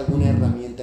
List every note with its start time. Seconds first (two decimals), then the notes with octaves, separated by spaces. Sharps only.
0.08 E3
0.13 D3
0.18 F#2
0.23 A#2